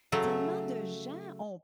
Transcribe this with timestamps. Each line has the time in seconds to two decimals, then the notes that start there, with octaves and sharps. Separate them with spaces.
0.12 C#3 F#3 A3